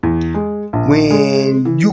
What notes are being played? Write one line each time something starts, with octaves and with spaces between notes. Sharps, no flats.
E2
G#3
A#1
G#3
E3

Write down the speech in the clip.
when you